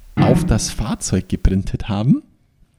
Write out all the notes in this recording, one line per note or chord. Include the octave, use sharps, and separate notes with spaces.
G#2 D3 D#3 F3 F#3